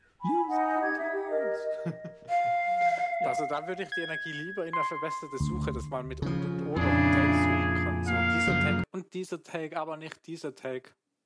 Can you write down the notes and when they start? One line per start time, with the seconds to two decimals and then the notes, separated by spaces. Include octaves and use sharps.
0.21 G#5 B5
0.48 D#4 F#5
0.82 G4 G#6
0.98 E5
1.12 G4
1.30 A#4 D#5
2.29 F5
3.92 G#6
4.73 C6
5.40 D2
6.22 C#3 F3
6.76 F2 A#2 C#3 D4 E4 G#4
8.07 A#3 F5
8.47 F#2 C#3 F3